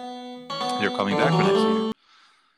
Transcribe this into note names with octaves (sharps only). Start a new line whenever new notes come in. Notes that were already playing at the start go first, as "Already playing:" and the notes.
Already playing: B3
C#4
B3
D3
E3
F#3
G3
A3